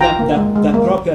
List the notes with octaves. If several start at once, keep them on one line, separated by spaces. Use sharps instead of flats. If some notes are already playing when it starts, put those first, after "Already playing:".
F4 G5 A#5
A#3
G#3
G#3
A#3